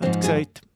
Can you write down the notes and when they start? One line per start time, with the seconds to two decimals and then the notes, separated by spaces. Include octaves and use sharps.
0.02 F3 C4
0.05 G#2
0.24 G#4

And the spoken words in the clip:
Hat gesagt,